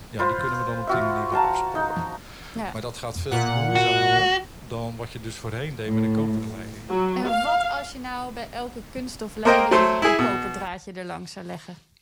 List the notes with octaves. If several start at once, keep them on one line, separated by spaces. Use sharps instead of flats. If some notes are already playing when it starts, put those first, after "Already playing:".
F4 B4 C5
F4 F#4 E5
F#4 F5 A5 A#5
D#4
A#2 F#5
F#4
A2
F#3
F5
A#3 A#4 C5 D#5 G5
F#3 A3 C5 C6
E4 G#4
B2